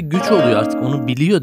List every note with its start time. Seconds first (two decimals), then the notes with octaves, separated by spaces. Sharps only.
0.14 A#3
0.20 C#4
0.26 G#3
0.33 A#3
0.39 D#4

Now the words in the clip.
güç oluyor artık onu biliyor